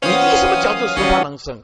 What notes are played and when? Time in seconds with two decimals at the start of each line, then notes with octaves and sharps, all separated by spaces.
0.02 E3 G3 B3 C#4 F4 C5 F5 D#6
0.56 F#2
0.96 D#3 G3 B3 C#4 F#4 A4 C#5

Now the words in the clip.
你以什么角度说它能生？